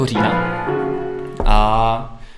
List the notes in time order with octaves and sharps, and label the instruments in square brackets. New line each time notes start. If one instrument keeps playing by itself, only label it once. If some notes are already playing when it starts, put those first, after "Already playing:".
[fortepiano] A#1 F3 F5 G#5 B5 F#6
C#3 F#4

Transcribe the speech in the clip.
října. A